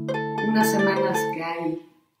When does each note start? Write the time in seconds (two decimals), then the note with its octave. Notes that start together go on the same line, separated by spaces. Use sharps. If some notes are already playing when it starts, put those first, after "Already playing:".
Already playing: D3 A3 E4
0.08 C5
0.14 A4
0.38 A4
0.60 D3 A3 E4 A4
0.79 D5
0.96 C5
1.14 A4